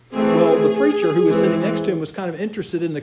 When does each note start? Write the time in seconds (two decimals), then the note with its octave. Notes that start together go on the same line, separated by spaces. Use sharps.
0.15 E3 A3 C4 G#4
1.29 E3 G#3 C4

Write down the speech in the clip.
Well, the preacher who was sitting next to him was kind of interested in the